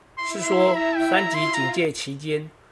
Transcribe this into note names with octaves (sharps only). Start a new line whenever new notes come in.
E4 E5 C6
C6
E4 E5 A#5
G5
E4 E5
A#5
F4 F5 C6
A#5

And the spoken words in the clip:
是说三级警戒期间，